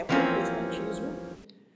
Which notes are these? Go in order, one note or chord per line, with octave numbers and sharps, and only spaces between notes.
E3 F3 A#3 C4 C#4